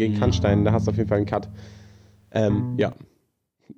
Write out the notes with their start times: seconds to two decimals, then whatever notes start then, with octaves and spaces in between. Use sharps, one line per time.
0.26 F2 A2
0.48 E2 G#2
2.50 B2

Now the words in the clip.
gegen Kannstein, da hast du auf jeden Fall einen Cut. Ähm, ja.